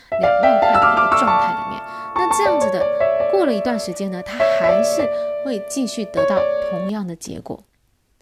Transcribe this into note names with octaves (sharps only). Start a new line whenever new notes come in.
E5
D5 F5
E5 G5
F5 A5
E6
D6 F6
D6 F6
C#6 E6
A5 C#6
A5 C#6
A5 C#6
D5
C#5
D5
C#5 E5
D5
C#5 E5
E5
D5
D5
C#5
D5